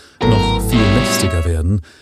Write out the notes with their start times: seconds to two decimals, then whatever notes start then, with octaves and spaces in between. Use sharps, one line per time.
0.22 G#1 A2 F#3 B3 A4 A#4 A#5
0.72 B2 G3 C#5 E5